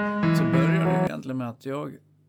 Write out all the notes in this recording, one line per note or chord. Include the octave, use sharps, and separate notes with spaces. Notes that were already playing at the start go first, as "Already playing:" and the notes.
Already playing: G#3
E3
E3
E3
F#3